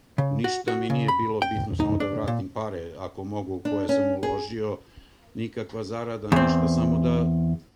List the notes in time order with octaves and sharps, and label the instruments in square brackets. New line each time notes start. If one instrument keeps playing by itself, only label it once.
[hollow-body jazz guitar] C#3
F#4
F#4
C#3
B5
G5
D#4
D4
A#2
[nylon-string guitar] D4
C#4
G#4
[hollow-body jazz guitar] E2 C4